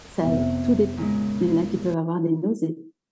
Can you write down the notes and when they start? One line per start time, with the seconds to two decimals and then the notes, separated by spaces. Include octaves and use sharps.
0.20 F1 C3 B3 E5
0.97 A#2 C#3 G#3